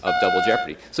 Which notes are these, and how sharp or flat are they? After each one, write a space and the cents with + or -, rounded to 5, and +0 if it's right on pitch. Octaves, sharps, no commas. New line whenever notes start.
F#5 -40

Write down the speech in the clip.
of double jeopardy. So